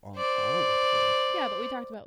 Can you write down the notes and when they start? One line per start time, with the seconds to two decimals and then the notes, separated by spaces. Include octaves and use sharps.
0.16 C5 D5